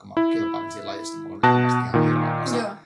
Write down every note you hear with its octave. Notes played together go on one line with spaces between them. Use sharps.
E4
B2 A5 F#6 A#6
A#2 D#3